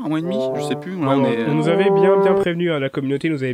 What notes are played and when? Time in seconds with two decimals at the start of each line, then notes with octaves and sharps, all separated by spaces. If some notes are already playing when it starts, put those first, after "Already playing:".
0.22 C3
0.50 D3
1.20 A#3
1.62 G3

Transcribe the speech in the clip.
un mois et demi, je sais plus. Là, on on, est- on nous avait bien bien prévenu, hein, la communauté nous avait